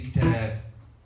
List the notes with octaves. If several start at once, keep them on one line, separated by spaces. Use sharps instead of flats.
C3 E3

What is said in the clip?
které